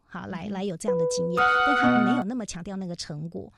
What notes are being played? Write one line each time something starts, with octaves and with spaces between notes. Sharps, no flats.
B4
F#5 D#6 F6
B2